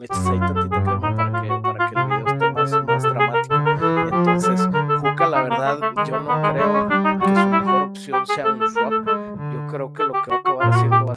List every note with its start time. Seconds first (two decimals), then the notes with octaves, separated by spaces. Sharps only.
0.10 F#2 G4
0.25 F#4
0.41 F4
0.56 A4
0.72 G2 G#4
0.87 G4
1.02 A2 D#4
1.18 E4
1.34 F4
1.49 F#4
1.64 F#4
1.79 F4
1.95 C3 F4
2.10 G#4
2.25 C#3 G#4
2.41 A#4
2.57 C#3 A4
2.72 A4
2.88 C3 A#4
3.03 A4
3.19 G#4
3.34 A#4
3.50 D3 A4
3.66 A#4
3.80 E3 A4
3.96 G#4
4.12 F3 G4
4.26 G#4
4.43 F#3 A4
4.58 A4
4.73 D3 A#4
4.89 A4
5.04 D3 G#4
5.19 G4
5.35 C#3 D#4
5.50 A#3
5.66 A3
5.82 A3
5.97 D#3 G#3
6.12 A3
6.28 D#3 B3
6.43 G#3
6.59 G#3 A3
6.74 C#4
6.90 G3 D4
7.05 D#4
7.20 G3 F#4
7.36 F4
7.52 E4
7.67 F#4
8.13 G4
8.29 G#4
8.44 A3 A4
8.60 A4
8.76 A3 A#4
8.91 A4
9.06 G#3 A4
9.38 D3
9.99 A4
10.14 G4
10.30 F#4
10.45 F#4
10.60 A#2 F4
10.71 F4
10.76 F#4
10.91 G4